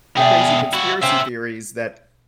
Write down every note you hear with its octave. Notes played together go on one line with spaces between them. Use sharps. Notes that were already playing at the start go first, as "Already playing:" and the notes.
B2 G#4 D5 E5 G5
E4 F#4
A#3 C#4 C5 E5 G5